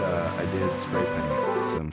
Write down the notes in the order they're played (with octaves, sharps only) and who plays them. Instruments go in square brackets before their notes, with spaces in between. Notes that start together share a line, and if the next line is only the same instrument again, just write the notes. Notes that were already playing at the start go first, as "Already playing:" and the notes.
Already playing: [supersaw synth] F#2 D3 F#3 A3 [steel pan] B4 D5
[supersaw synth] G2 D3 F#3 B3
[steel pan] C5
[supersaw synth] A2 G3 B3 [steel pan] B4 D5
[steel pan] C5
B4
A4
G4
F#4
A4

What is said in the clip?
uh, I did spray paint some